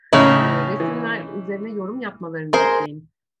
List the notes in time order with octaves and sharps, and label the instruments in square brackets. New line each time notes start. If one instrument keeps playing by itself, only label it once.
[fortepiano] A2 C#3 [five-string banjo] C#4 D#4 E4
[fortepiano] E3
[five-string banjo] G#4 A#4 C5 [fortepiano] C6